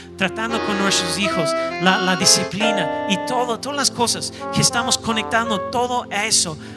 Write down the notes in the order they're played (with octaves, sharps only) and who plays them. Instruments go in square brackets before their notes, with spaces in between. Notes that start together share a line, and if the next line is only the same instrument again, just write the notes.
[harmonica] D#3 F#3 C#4
E4 E5
F4
F#4 F#5 F6
A3 G#4 C5
[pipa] D#3 F5 [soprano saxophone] D4
[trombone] C#4
C4
D3
C#5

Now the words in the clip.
tratando con nuestros hijos, la, la disciplina y todo, todas las cosas que estamos conectando, todo eso